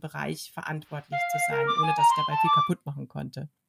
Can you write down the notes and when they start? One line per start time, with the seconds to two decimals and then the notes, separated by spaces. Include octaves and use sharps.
1.12 F5
1.32 F5
1.51 A#4
1.67 D6
1.83 G#5
1.98 A#5
2.10 C6
2.31 A5
2.46 D6